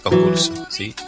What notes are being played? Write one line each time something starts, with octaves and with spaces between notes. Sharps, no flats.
E3 F#3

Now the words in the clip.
concurso, ¿sí?